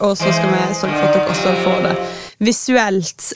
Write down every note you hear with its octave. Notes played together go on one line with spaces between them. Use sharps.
E3 G#3 C5
D3 D#3
F2 C3 F#3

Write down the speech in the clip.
Og så skal vi sørge for at dere også får det visuelt.